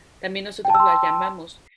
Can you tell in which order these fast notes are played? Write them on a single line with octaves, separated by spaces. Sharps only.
G5 A5 E6 C6